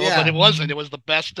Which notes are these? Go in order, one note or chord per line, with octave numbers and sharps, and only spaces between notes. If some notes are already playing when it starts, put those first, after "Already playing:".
D#3